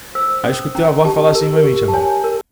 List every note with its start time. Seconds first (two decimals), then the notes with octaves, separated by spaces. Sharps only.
0.15 C5 E6
0.44 C#4 D#6
0.75 C#4 A#5
1.04 G4 A5
1.35 A#4
1.64 G4
1.88 A5
1.94 C#5 G#5
2.24 A#4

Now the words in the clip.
Aí eu escutei uma voz falar assim pra mim, Tiagão,